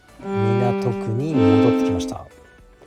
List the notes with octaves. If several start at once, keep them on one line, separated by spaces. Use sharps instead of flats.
G3
C4 D#4 A4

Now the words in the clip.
港区に戻ってきました。